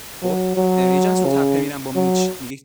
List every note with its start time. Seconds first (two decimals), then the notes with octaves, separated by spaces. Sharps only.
0.22 F#3
0.57 F#3
1.26 C#3
1.95 F#3